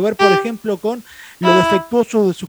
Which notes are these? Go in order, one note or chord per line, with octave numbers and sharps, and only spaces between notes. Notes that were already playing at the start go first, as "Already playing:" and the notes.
G4
E4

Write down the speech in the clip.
ver, por ejemplo, con lo defectuoso de sus